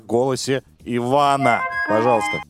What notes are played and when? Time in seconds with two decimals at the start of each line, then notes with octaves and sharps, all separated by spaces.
1.38 F5
1.57 C5
1.70 G#6
1.86 D#4
2.03 G#5
2.18 C6